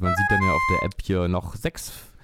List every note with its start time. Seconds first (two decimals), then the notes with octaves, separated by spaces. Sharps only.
0.05 E5
0.17 G#5
0.29 G#5
0.41 C6